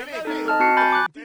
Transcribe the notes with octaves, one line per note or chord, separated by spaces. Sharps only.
C4 D#4 A4
D#5 A5 F6
C4 F#4 A5 C7 C#7
G#5 B5 G6 A6
D6 F#6